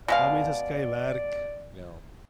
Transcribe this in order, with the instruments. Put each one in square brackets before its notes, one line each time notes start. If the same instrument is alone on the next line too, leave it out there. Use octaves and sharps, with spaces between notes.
[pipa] B2 G#3 F5 [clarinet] D5